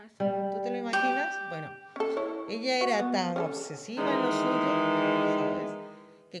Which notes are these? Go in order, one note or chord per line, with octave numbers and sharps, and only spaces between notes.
G3
G4
C#4 A4
E4 C#5
F#4
B3
C#4 G#4 A4
D#3 E3 G#3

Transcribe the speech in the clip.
eso no. ¿Tú te lo imaginas? Bueno, ella era tan obsesiva en lo suyo, ¿sabes? Que